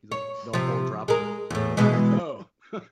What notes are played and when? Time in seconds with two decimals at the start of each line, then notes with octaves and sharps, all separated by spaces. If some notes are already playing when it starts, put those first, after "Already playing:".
0.12 C#5
0.53 C3 F3
1.08 G#3 A#4
1.50 E2 A2
1.77 B2 E3 G#3